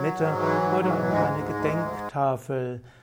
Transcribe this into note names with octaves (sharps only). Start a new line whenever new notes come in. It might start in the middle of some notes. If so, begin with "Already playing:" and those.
Already playing: F#3
G#2
E3
G#2
E3
D2 G#2 G#3
D2
D2
D2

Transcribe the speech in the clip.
Mitte wurde auch eine Gedenktafel